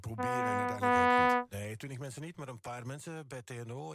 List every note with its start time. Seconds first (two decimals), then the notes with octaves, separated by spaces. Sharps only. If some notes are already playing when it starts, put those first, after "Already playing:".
0.19 B3
0.82 B3